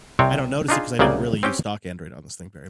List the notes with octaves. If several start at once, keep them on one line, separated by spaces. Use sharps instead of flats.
C2 C3 C4 C#5
D4 D#4 F4 G#4
C2 C#3 F#3 A#3 D5
C4 C#4 G4 G5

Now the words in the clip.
I don't notice it because I didn't really use stock Android on this thing very